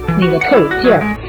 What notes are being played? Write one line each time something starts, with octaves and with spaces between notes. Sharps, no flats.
E3
F#4
F#5
E4
F#4
F#3
G#3